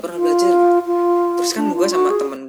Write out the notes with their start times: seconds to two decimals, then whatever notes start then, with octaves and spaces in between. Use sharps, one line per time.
0.15 F4
0.86 F4
1.57 D4
1.75 F4
1.92 F#4
2.10 G#4